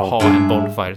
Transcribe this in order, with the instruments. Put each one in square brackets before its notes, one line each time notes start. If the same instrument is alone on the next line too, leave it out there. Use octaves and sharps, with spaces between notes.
[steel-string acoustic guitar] G2 G#3 E5